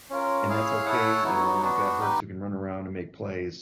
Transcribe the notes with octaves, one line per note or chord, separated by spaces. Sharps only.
C#4 F4 A#4
E4 G#4 C#5 F5
E4 A4 C#5 F#5
F#3 B3 D#4 F#4
B3 D4 F#4
D#4 G4 B4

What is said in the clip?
and that's okay. You know, when you've got Hurts who can run around and make plays.